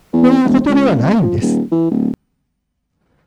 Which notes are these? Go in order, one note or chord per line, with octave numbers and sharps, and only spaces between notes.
E2
E1
C#2
C2
F3
D#1
E3
D1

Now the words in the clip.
ということではないんです。